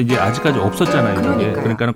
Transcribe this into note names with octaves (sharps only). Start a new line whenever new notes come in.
G#3 B3 F4 G#4
F#2
F3 B3 D4 G#4
A2